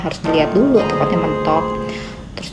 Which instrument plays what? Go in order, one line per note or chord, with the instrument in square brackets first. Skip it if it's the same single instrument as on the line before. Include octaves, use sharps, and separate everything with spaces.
[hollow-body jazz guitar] D2 A#2 D#3
[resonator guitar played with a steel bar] B3 D#5 A#5 [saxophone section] G#4 C5